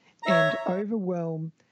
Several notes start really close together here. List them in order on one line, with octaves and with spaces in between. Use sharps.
A#5 E5 C#5